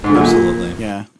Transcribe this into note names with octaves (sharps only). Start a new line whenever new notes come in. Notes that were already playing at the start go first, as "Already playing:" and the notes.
G#2
D3
F#2
A#2